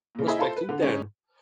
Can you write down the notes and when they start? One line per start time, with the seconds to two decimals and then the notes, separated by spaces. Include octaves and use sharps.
0.15 A#2 C#3
0.27 E4 G#4 C5 D#5 E5
0.39 F4 A4 C5
0.57 B4
0.69 D3
0.81 G#3 C#4 D#4